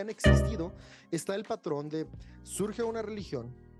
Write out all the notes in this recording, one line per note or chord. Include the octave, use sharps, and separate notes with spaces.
C#2 C3 D5 D#5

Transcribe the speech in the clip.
han existido, está el patrón de surge una religión,